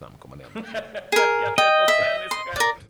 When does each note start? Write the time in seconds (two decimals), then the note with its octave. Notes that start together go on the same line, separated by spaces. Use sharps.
1.12 G#4 A#4
1.58 D#5 G5
1.88 E5
2.31 C6
2.56 A#4 D5